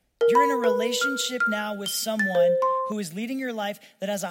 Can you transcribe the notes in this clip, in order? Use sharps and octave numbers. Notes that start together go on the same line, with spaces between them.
A#4
B5
B4
F6
F6
G7
A6
C5
C6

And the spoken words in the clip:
You're in a relationship now with someone who is leading your life that has a